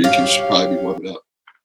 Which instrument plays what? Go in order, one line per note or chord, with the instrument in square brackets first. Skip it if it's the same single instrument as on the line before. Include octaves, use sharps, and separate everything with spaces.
[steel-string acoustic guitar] G4 C#5 F5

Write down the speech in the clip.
your kids should probably be warming up.